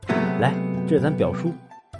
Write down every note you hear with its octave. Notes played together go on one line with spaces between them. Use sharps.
C3 F#3 G#3 A3 B3